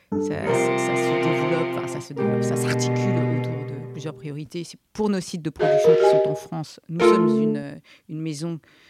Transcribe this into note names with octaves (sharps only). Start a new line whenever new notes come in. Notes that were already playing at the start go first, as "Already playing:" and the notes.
G2 A4
C3 F3 G3 A#4
B2 D3 G#3 G4 A#4
F#4 G#4 D#5 F5
F#4 A#4
G4 D#5 G#5
A3 F4 A4 A#4